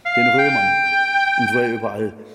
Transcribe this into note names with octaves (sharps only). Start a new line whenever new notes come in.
F5
G5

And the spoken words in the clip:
den Römern und wo er überall